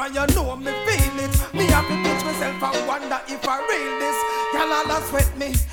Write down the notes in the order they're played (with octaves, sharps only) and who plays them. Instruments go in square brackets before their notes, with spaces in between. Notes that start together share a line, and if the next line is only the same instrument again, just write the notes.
[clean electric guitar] B1
[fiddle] G#4 C5
C#4
[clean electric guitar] E3 G4 C#5 [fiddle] E4 C6
[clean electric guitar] F#3 F#4
[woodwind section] A4 D5 A#5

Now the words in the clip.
and you know me feel it. Me happy pitch myself and wonder if I real this. Y'all all sweat me,